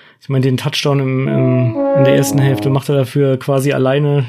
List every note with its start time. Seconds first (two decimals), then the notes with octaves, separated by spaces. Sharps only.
1.26 E4
1.76 C#4
2.27 G#2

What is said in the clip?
Ich meine, den Touchdown im, im, in der ersten Hälfte macht er dafür quasi alleine.